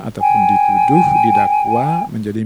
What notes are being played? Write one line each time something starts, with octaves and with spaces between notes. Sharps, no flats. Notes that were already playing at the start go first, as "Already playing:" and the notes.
G5 G#5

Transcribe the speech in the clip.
ataupun dituduh, didakwa, menjadi